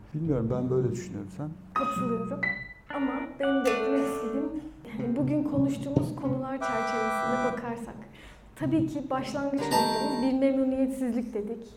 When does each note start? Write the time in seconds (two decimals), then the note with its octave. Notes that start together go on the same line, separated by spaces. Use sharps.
0.25 F#1 B1
0.51 F#2 G#3
1.76 D#6
1.96 B2 F#3 G#3
2.43 B6
2.90 D4 A#4
3.43 F#5 D6
3.65 A3 D4
4.99 C3
5.96 B2
6.21 C#4 D4
6.61 B4 E5 G5 D6
9.58 D3 G3 A#4
9.71 D#3 G3 A3 A5 A#5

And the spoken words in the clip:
Bilmiyorum ben böyle düşünüyorum sen. Katılıyorum. Ama benim de eklemek istediğim, hani bugün konuştuğumuz konular çerçevesinde bakarsak, tabii ki başlangıç noktamız bir memnuniyetsizlik dedik.